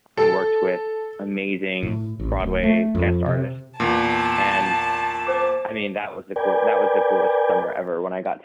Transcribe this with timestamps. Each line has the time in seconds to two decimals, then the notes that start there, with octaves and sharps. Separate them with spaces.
0.17 A4
1.83 A2
2.19 A1
2.40 D1
2.63 A3
2.95 F2
3.26 C3
3.80 E2 A#2 A5
5.27 C5 D6
6.36 A#4 B4 D5 G5 G#5